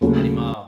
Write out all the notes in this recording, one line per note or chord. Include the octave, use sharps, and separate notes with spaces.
D#2 C#3 F#3 A3